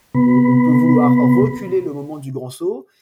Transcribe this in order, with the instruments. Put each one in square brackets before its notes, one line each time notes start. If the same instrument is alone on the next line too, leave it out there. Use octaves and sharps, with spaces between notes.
[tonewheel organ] C3 B3 B5